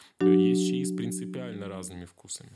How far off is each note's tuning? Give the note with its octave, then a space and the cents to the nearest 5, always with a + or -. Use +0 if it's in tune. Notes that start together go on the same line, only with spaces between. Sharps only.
F#3 -25 D4 +0 F#4 +40